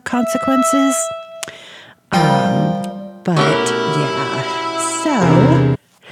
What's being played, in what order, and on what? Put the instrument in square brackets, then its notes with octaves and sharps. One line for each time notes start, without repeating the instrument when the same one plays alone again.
[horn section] E5
[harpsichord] F3 A#4 G5 [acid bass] G3
[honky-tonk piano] B2 A3 C#4 [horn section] E4 [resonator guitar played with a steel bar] F#4 G4 A#4
[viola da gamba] E2 C3 D4 [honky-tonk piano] G#4 A#4 C5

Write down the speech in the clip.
consequences. Um, but yeah, so